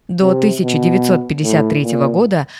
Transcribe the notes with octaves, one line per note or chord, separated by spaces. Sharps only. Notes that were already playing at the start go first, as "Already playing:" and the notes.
C3
B2
A2
A#2